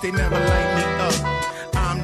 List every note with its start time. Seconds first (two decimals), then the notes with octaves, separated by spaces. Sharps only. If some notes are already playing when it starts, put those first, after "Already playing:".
0.14 A4 G6
0.31 G3 E4 F4 A#4 B4 C#5
0.76 D#6 A#6
1.24 B4 B5